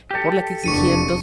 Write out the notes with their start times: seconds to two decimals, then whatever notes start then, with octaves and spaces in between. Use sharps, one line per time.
0.11 G4 A4
0.64 F1 E2 D4 C#6 C#7 D#7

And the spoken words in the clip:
por la que exigían dos